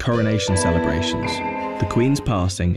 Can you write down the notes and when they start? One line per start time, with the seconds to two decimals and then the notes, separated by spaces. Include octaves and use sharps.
0.12 A#4 B4 D5
0.47 E2 E4 A5
1.23 G#3 C4 A5 C7 D7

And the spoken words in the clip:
coronation celebrations, the Queen's passing